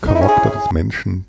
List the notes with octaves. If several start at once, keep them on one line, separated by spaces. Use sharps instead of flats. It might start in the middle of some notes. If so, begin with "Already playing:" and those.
D#4
E4
C#4
G#4